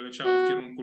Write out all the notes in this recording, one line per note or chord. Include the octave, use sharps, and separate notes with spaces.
F#4